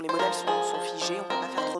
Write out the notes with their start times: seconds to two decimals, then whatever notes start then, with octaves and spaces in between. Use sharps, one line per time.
0.09 C5
0.19 F3 A#4
0.47 F3 G#4
0.74 F3
1.02 F3
1.30 C4 A#4
1.57 D#3 C5